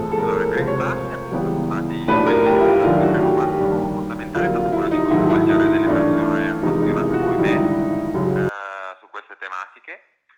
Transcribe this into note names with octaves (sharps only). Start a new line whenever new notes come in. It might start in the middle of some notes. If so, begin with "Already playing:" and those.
Already playing: A#1 A2 E3 G#3 C4 A4
A4
A#4
C#2 C3 F3 C5
C#5
C5
C#2 C#3 E3 G3 B3
B1 A2 F3 A3 D4 B4
A#4
G4
E4
F4
F#2 D#3 F#3 A3 D4 F4
F#4
G4
G4
G2 D#3 G3 A#3 D4
F2 D3 F#3 A#3 F4
F4
E4
D#4
G#2 D#3 F#3 A3 E4
E4
D#4
G2 E3 A3 C#4 D4
F1 E2 C3 F3 G#3 D#4
D#4
D#4
E4
F#4
F4
G#1 G2 D3 G3 E4
D#4
E4
F#2 C#3 F#3